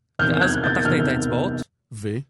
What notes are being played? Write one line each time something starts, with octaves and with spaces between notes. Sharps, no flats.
E2 C3 D#3 F6 G6
F#6 G#6
G6 A6
E2 C3 D#3 F6 G6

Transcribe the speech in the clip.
ואז פתחת את האצבעות, ומה